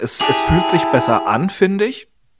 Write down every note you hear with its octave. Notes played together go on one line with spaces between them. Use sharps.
E4 G4 G#4 A5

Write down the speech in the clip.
Es, es fühlt sich besser an, finde ich.